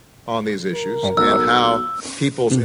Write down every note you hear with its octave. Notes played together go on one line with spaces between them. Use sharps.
A#4
B1 E6